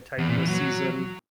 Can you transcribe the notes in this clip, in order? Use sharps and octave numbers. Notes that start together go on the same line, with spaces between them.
E2
A#2
E3
F#3